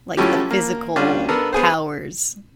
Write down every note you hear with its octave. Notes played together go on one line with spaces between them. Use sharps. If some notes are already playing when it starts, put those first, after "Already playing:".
F3 F#3 A3 C#4 E4 G4
A#3
G3 C#4 D4 F4
B3 D4 A4 A#4
B3 G#4 C5